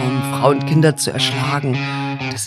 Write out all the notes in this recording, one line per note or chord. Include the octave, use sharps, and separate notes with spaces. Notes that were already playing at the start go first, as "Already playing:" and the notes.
Already playing: C#3
C3
C#3
D3
C#3
C3